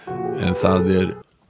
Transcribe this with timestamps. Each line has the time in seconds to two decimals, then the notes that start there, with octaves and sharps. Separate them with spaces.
0.07 A#2 F3 F#4
0.25 G4
0.43 B4
0.60 B2 F#3 A4
0.78 G#4
0.97 G#4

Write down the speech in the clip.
en það er,